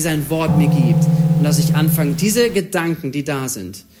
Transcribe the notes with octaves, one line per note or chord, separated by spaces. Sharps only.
D3 E3 F3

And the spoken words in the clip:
sein Wort mir gibt. Und dass ich anfange, diese Gedanken, die da sind,